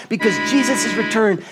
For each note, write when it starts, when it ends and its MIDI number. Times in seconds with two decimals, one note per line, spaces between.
0.20 1.28 38
0.20 1.17 56
0.20 1.17 64
0.20 0.46 83
0.59 1.16 83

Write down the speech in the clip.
Because Jesus is returned.